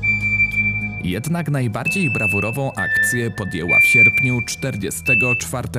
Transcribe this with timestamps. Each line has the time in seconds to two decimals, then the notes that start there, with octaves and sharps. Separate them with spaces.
0.03 D7
1.86 E7
2.78 A6
3.69 D7
5.06 E7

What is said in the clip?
Jednak najbardziej brawurową akcję podjęła w sierpniu 1944